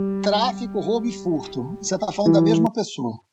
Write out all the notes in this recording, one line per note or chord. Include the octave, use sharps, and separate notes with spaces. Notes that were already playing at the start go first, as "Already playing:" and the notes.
Already playing: G3
E3